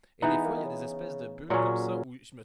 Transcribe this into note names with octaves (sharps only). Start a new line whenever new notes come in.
E3 G#3 B3 D#4
A#3
D#3
C#3
A#2 C#3 F#3 C#4